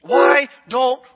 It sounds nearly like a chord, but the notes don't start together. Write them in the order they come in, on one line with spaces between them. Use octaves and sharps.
B4 F4 C#5 G4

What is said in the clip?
Why don't